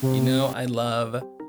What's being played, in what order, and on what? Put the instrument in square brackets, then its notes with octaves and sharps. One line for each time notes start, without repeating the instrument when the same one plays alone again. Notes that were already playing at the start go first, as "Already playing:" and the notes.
[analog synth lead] C3